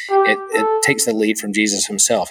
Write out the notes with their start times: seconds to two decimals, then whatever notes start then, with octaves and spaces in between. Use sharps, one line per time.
0.11 G4
0.53 A4